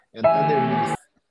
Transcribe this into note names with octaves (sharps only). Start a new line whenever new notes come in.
D#2 E3 A3 G4 E5 G#5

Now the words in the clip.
And underneath